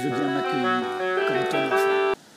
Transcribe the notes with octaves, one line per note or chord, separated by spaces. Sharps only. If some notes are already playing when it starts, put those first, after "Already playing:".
Already playing: F#4
G2
E4
C4
F#3
G2
F#3
A3 E4 G4
G2 F#4
A3 E4 G4
A3 E4 G4
D4